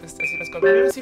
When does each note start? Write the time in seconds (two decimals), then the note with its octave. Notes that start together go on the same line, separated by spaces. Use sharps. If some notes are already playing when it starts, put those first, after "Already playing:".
0.20 D7 D#7
0.62 G4 C#5 G6 A6